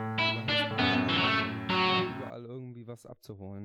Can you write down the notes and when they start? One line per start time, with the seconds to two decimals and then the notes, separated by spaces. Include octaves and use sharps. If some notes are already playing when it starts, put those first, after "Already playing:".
Already playing: A2
0.19 E4
0.49 D4
0.71 A2
0.79 F#2 B3
1.09 E3
1.18 F#3
1.24 A3
1.70 F#3